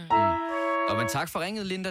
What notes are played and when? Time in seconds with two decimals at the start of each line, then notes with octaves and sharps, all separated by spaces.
0.10 E4 E5 A#5
0.50 C#5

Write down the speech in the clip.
Mm. Mm. Nå, men tak for ringet, Linda.